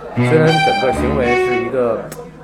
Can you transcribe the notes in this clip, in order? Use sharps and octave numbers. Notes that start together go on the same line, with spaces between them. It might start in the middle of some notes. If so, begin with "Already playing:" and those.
B2
G5
D2
F#4